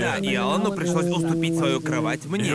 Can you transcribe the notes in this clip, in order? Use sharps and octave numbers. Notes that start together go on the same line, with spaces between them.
G3
F3
E3
D#3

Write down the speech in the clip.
Да, и Алану пришлось уступить свою кровать И мне.